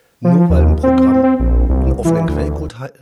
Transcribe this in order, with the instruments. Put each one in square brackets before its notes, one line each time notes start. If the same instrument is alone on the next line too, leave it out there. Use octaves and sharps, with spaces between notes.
[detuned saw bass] F3
D#2
C4
C4
A#1
C2
E3
D2